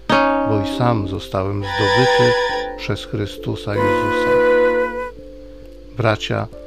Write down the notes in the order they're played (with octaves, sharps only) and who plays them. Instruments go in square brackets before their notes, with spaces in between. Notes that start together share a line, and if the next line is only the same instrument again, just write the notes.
[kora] C#4 D#4
[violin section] B4 G5 A#5 G#6 A6
[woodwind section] A#3 D#4 F4 B4